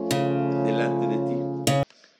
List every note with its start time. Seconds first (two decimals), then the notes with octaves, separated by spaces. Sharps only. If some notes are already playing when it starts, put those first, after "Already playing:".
Already playing: F3 A3 C#4 F4
0.11 C#3
1.67 C#3